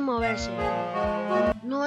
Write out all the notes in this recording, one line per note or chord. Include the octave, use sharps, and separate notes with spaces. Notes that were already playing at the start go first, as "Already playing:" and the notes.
A#2 F5
F3 G#4
G#3 F#4
A#2 F#4